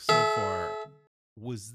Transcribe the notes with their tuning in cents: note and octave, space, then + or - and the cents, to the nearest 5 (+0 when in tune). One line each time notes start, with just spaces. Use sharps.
A4 -45 E5 +0